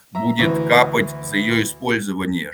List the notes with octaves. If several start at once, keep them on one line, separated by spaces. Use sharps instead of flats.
E5 A#5
D2 E3